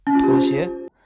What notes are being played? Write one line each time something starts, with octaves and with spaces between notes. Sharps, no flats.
C#4
F4
G4
C5